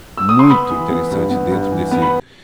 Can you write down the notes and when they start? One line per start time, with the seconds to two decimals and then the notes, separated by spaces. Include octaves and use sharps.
0.17 E6
0.29 D#6
0.39 C6
0.50 B3 B5
0.70 E3
0.90 B3
1.11 G2
1.30 B3
1.51 G2
1.71 E3
1.91 B3
2.02 B5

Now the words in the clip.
muito interessante dentro desse,